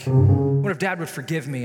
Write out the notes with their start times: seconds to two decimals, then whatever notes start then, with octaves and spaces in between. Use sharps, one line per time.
0.07 C3
0.18 G2
0.29 C#3